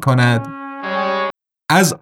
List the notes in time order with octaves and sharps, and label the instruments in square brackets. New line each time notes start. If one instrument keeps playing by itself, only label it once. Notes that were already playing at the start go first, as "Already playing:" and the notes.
[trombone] C#4
[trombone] G3 [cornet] G#3 [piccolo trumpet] C#5